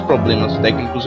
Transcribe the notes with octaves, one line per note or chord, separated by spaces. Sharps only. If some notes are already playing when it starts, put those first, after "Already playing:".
Already playing: F2 G3
E3
C#3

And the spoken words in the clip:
problemas técnicos,